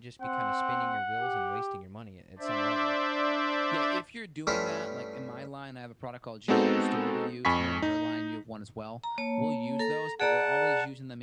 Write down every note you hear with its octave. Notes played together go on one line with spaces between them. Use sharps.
C4 F#5
G4
D4 C5 D5 E5
G2 A3 C#4 E4 F4
G#3 B3 C4 D#4 F#4 A4
F2 G#5 B5 C#6 B6
D#4
A#5
A#3 C#5 A5
A4 A#5
G#4 D5 F#5 A5 A#5